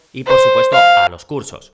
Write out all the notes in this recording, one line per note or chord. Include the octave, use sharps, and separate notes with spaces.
C5
F5